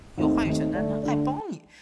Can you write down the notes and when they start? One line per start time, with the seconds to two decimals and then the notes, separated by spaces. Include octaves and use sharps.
0.18 D#2 D#3 A3 C4 D#4
0.45 D#2 D#3 A3 C4 D#4
0.75 D3 A3 D4
1.03 D3 A3 D4